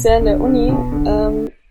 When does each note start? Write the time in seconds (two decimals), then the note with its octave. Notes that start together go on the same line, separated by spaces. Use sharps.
0.21 D3
0.45 D3
0.69 B2
0.92 D3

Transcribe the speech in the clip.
sehr in der Uni, ähm,